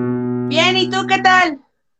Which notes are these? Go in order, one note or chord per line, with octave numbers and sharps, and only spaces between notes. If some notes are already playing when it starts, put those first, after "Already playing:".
Already playing: B2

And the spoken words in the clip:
Bien, ¿y tú qué tal?